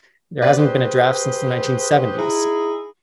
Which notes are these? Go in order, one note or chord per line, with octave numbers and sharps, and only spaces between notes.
B3 B4 D5
G4 G#4 B4 C5
D#4 E4 G#4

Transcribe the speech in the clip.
There hasn't been a draft since the 1970s.